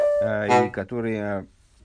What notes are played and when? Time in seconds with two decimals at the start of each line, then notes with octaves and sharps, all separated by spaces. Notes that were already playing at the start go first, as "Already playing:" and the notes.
Already playing: D5
0.49 B2